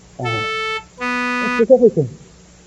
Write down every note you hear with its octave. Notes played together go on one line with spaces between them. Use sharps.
A4
B3